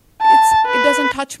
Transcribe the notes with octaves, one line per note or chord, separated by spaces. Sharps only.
A5
B4